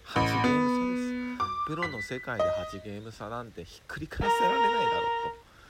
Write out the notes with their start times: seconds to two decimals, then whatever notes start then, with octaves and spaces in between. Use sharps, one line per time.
0.16 A1
0.44 B3
1.40 D6
1.83 B6
2.40 D#5
4.21 A#4 A#5